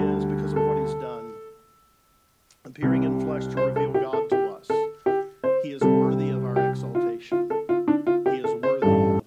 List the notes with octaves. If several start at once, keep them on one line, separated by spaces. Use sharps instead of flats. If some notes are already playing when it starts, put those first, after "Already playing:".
Already playing: D2 D3 G3
A4
C2 C3 G3
C5
A4
G4
A4
G4
A4
G4
C5
C2 C3 G3 A4
G4
F4
F4
A4
F4
D4
F4
G4
A4
C5
A1 G2 G3 A4